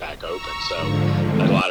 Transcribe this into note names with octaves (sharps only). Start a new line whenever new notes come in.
A#5 C#6 E6
G#2 D3 F3
D#3 E3 G#3 A3 C4 F4